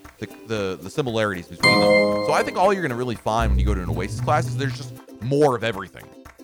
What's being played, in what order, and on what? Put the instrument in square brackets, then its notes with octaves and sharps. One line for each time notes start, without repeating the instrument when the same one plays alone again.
[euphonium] G#2 [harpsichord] C6
[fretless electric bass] B1
A2
B2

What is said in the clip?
the, the, the similarities between them. So I think all you're going to really find when you go to an Oasis class is there's just more of everything.